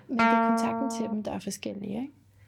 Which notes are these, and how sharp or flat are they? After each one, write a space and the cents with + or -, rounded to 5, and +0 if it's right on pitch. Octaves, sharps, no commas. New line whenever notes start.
A#3 -40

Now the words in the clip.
Men det er kontakten til dem, der er forskellige, ikke?